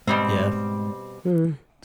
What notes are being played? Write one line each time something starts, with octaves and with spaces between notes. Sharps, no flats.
G#2 B2 G3 C4 D5